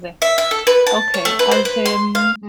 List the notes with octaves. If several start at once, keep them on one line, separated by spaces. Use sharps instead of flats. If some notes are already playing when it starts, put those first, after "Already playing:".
E5
E5
A4
B4
A5
C#5
A3
B4
C5
B4
C6
F5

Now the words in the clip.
זה. אוקיי, okay, אז... Um,